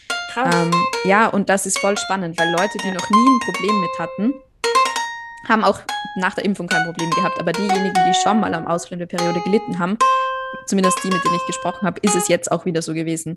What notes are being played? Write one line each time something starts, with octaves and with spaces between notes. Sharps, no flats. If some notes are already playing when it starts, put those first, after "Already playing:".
F5
A#4
C5
A#4
C#5
F5
G#5
A#5
A#5
A#5
C6
C6
A#5
C#5
C5
A#4
C5
A#5
A#5
G#5
F#5
A#5
C5
A#4
F#4
G#4
F#4
G#4
C5
C5
C#5
C#5
C5
G#4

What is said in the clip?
Krass. Ähm, ja, und das ist voll spannend, weil Leute, die ja. noch nie ein Problem mit hatten, haben auch nach der Impfung kein Problem gehabt. Aber diejenigen, die schon mal am Ausfallen der Periode gelitten haben, zumindest die, mit denen ich gesprochen habe, ist es jetzt auch wieder so gewesen.